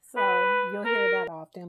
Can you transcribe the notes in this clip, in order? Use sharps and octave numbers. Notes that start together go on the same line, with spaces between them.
B4
A#4